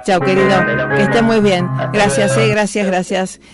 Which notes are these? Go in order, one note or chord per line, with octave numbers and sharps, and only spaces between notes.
C#3 C4
G#3
C#2 D#4
C#2
C#3 G#4
G#3
C#2
C#2
C3
E3
C2
C2
C3 E4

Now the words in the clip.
Chao, querido. Que esté muy bien. gracias, eh, gracias, gracias.